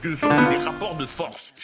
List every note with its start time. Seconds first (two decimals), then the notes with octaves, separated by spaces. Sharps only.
0.22 D4
0.30 D3
0.38 B3
0.46 F4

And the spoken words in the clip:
que ne sont que des rapports de force.